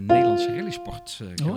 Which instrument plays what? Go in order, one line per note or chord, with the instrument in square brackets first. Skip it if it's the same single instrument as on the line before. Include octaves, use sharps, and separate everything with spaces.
[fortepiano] F4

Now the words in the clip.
Nederlandse rallysport uh, gelijk.